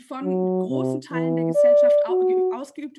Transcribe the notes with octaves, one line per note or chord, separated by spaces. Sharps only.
F#3
C3
E3
D5
F#4